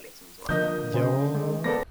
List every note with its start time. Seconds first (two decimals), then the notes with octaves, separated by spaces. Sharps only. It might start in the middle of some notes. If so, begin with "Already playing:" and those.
0.49 D3 F3 A#3 D#5 G6
0.94 C#3 C5
1.35 G#3
1.64 A#3 B3 A4 D5 A#6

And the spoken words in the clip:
Liksom så. ja,